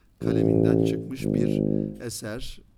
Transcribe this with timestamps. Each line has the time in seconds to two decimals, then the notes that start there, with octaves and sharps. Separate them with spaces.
0.22 A1
1.21 G#1